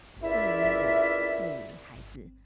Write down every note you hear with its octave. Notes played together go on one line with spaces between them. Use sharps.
C#2 E4 F4 A#4 D5 E5